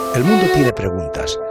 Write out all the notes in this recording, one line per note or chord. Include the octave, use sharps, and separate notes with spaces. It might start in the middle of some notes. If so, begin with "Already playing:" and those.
F#4